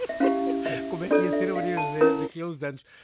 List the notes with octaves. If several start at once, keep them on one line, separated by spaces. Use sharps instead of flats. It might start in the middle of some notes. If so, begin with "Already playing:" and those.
E5
C#4 E4 G4 F5
E5
D4 F4 A4 C#5 D5
E5
F5
A5
C#4 E4 A#4 C#5 A#5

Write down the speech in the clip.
como é que ia ser a Maria José daqui a uns anos.